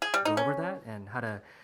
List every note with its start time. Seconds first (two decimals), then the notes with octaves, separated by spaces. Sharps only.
0.02 G#4
0.14 G3
0.25 D#4
0.37 C#4